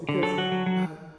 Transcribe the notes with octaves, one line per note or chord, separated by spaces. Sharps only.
D3
F#3 A4
F#3 F#4
F#3
F#3